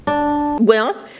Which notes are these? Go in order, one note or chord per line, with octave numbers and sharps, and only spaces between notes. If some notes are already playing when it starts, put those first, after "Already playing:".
D4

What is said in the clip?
Well,